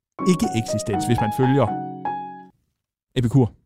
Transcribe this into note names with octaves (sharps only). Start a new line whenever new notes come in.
D#3 F#3 C#4 C#6
F#5
D#5
G#2 D#3 G#3 D#4 F#5
G#5
G#5
C#3 F#3 D#4 F#5
G#5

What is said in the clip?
ikke-eksistens, hvis man følger Epikur.